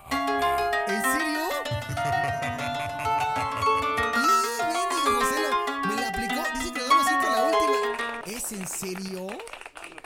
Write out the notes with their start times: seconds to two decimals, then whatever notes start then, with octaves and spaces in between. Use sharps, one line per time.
0.11 C#4 F5
0.27 G#4
0.42 F4
0.58 G#4
0.73 D#4
0.89 G4
1.04 C4
1.19 D#4
1.35 F#4
1.51 D4
1.65 D4
1.82 D4
1.97 D#4 F5
2.12 F#4
2.28 D#4
2.43 B3
2.58 D4 F5
2.74 D4
2.89 D4
3.05 A4
3.20 A4 F#5
3.36 C#4 C6
3.52 C#4
3.62 A4 C#6
3.82 D4 D6
3.97 A#3
4.03 D#6
4.13 A#3 F6
4.24 A#3 E6
4.43 A#3
4.59 F4
4.74 F4 C#6
4.90 C#4 C6
4.97 C#6
5.06 G#4 D6
5.21 C4
5.37 G#4
5.52 F4
5.67 C#4
5.83 G4
5.98 G4
6.14 G4
6.29 B3
6.45 D#4
6.60 B3
6.75 B3
6.90 C#4 C#6
7.07 F#4
7.22 A3
7.37 F#4
7.53 G#4 C6
7.67 G#4
7.83 A#3
7.99 A#3